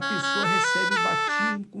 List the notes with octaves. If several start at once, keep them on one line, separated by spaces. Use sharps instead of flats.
C#4
C#4
A4
B4
B4
A4
D4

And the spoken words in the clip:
pessoa recebe o batismo com